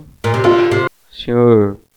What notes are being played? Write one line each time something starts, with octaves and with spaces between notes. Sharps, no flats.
A#2
C3
D3 F4
C3